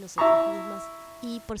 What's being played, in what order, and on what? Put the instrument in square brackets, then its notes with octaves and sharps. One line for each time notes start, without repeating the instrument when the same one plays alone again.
[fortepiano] E4 E5 A5 A#5 C#6